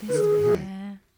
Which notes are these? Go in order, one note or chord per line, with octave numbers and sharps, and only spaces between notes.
B4
G#4